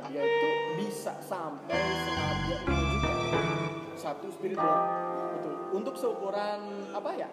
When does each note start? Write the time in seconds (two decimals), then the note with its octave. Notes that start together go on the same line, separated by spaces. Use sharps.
0.19 A#4
1.70 E2 D5 C6 F#6 G#6
2.17 F#1 G5
2.67 C#2 C#4 F4 E5 D6 D7
3.03 D#1 D#4 F4
3.33 G1 E3 G#4 A4 B4
4.57 F3 D#4 G4 D#5